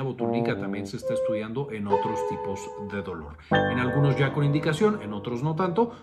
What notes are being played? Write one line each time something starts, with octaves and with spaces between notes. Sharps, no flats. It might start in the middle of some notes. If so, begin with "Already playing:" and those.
A#2
G2
C5
G#4 B4 A5
G1 G5 G6 A6 G7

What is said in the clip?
botulínica también se está estudiando en otros tipos de dolor. En algunos ya con indicación, en otros no tanto,